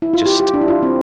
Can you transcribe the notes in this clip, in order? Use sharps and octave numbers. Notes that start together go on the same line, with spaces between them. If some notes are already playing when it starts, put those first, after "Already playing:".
E4
F4
G4
G4
D4
E4
F4
C4